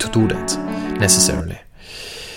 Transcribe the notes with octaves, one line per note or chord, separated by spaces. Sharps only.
A3
F#3
F#2
D3
A3
F#3
F#2
D3